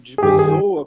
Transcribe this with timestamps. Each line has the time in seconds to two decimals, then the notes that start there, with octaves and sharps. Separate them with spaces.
0.18 G#4
0.23 G2 D#3 G4
0.39 G#4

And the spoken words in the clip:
de pessoa